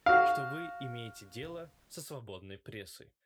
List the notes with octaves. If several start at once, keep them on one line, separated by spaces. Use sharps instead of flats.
F#4 F5